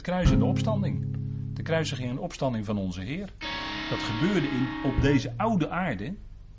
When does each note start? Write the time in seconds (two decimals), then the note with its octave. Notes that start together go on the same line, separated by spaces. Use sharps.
0.25 G#2 C#3 C4
3.43 C#4 D#4
4.98 A#2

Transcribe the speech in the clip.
kruis en de opstanding. De kruisiging en opstanding van onze Heer. Dat gebeurde in, op deze oude aarde.